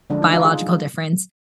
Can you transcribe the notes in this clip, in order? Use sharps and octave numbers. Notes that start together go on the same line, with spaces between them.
D3 F3 G#3 D4
D#4
F4
G#4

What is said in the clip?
biological difference.